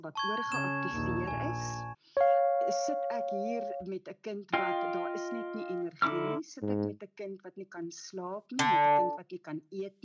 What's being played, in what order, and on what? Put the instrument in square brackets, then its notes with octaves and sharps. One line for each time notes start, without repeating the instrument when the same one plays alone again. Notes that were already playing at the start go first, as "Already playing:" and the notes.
[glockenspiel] A5 C#6 G#6
[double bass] C#3 C#4 [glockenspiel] G#6 E7
[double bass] A#1 D#2
[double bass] A#1 [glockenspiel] G#5
[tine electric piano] C#5 F5
[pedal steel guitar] F4 D#5 F5 G5
D3 D#4 E4 D6 F6
[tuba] G#2
[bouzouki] D3